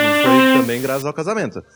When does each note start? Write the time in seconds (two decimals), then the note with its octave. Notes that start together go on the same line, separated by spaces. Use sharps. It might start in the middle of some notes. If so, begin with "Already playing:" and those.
Already playing: D4
0.26 C4